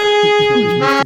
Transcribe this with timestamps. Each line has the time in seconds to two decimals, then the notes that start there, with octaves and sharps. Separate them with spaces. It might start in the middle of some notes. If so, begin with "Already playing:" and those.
Already playing: G#4
0.82 C#4